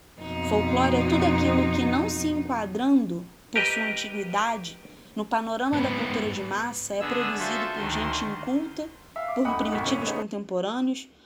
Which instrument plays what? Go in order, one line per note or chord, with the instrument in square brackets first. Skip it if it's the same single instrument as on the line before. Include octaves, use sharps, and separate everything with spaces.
[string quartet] F2 B2 D#4
[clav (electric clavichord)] G4 A#4 B4 D#5
[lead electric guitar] G#2 B3
[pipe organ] D3 B3 G#4 E6
F4 F#4 A4 C5 E5
D2 D#3 C6
[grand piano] E5 F5
D6
D1 D#4 F#5 B5 D#6
G#1 A#2 C#6 B6
D3 C#4 C#5
A3 B3 D#4 G#4